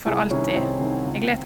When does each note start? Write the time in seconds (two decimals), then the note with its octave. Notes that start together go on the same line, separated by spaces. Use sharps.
0.06 C2 E4 G#4
0.30 C3 D#3 C#4 E4
0.56 C2 C4 D#4
0.80 C3 D#3
1.05 C#2